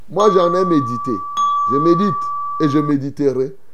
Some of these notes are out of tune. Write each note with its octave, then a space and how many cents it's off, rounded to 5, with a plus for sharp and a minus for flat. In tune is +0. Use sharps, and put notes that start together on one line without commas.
D6 -30
D6 -30